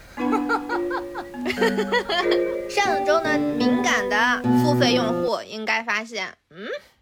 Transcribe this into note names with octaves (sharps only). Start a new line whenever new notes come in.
B3 D4 E4 B4 F#5 B5
F4 C#5
B3
G3 B3 A4 C#5
F4 G#4 A#4 C5 C#5 D#5
G4
D3
B3
B2
F3